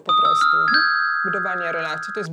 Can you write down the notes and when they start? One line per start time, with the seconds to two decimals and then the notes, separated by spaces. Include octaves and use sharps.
0.09 D#6
0.25 E6
0.41 F6
0.68 G#6
0.74 G6